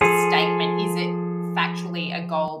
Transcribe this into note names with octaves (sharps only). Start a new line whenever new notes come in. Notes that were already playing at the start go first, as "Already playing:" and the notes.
F3 G#4 A4